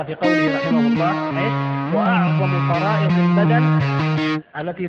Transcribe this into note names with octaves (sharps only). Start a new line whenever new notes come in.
D#4
C#4
A#3
D#3
C#3
G#3
F#3
F3
D#3
C#3
D#3
F3
D#3
C#3
D#3
D#3